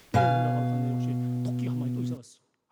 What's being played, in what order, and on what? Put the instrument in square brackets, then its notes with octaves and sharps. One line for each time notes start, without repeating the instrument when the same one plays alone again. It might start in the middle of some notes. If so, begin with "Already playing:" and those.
[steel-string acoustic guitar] B2 F5 G#5